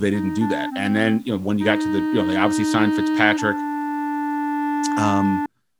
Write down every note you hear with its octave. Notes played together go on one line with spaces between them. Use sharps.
D#4
D4
C4
D#4
D4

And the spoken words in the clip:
They didn't do that. And then you know when you got to the you know they obviously signed Fitzpatrick um,